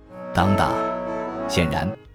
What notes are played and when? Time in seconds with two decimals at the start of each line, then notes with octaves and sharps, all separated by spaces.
0.09 B2 F#3
0.37 E4 A4
0.66 E4 A4
1.05 E4 A4
1.25 A2 F#3 B3 E4
1.39 C#4 F#4
1.54 F#4 B4